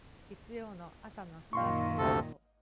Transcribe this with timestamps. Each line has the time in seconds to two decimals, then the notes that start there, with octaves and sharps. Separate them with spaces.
1.53 F#2 A#2 D#3 F5 C6 C#6
1.99 D2 C3 A4